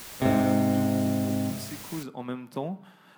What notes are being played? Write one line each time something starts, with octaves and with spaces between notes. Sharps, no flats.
G#2 C3